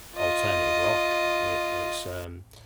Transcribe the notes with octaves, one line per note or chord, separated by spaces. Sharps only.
F4 D#5